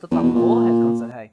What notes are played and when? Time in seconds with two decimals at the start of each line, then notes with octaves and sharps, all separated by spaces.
0.11 E2
0.23 B2
0.35 A#2